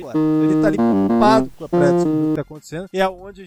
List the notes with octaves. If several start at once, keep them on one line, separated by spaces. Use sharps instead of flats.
D#3
A#2
G2
A#2
C3
F3
D#3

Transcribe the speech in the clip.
agora. Então ele tá ali preocupado pra descobrir o que tá acontecendo, e é onde a